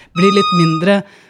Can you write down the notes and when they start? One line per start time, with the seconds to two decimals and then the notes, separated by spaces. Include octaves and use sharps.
0.16 D#6